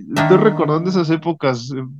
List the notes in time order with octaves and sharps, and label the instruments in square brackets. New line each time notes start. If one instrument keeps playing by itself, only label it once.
[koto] D#3 A#3 D4 D#4 E5